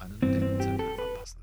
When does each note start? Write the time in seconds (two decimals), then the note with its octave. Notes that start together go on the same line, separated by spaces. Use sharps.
0.23 G2 E3 C4
0.42 C4
0.60 G4
0.79 A4
0.98 B4